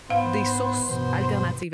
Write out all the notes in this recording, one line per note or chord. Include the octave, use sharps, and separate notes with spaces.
G#2 B3 C5 F5
G2 B2 E3 B3 C5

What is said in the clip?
des sources alternatives.